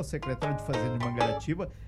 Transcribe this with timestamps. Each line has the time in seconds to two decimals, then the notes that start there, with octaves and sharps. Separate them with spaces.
0.22 F4
0.42 G#3 D4
0.73 D#4 F4 A4 C5
1.00 G3 C6
1.20 C#4 G#4 A4 D5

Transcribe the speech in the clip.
o secretário de Fazenda de Mangaratiba,